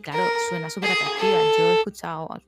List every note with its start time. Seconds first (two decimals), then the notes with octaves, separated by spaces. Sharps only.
0.13 A#4
0.82 G#4
1.16 A4